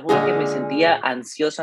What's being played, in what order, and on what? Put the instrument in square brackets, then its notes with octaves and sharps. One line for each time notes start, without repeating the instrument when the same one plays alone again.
[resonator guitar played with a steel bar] A#2 D3 G#3 G#4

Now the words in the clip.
juro que me sentía ansioso